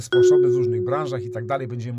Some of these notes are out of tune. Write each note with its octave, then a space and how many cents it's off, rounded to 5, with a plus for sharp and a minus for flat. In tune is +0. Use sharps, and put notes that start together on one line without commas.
F#4 -30